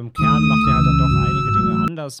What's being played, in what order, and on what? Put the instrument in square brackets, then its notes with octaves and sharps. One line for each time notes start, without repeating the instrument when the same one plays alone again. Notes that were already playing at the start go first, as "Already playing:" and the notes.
[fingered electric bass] D#2 D#3 A3 [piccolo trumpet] D#6
[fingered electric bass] C#2 C#3 E3 [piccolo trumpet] E6
[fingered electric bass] G#1 G#2 F#3
[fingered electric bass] A1 A2 F#3 [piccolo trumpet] E6